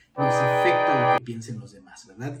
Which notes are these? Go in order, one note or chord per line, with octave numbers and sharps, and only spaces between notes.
D#4 G#4 B4 D5 G5